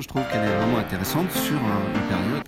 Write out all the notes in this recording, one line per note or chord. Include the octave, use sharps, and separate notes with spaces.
C2 D5 F5
C5 D#5
C3 F3 A4 C5
C4 D#4
D2
C3 D#3
A#1 A3 C4
A2 F3
C2 A#3 D4
C4 D#4
A#2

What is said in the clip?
je trouve qu'elle est vraiment intéressante sur une période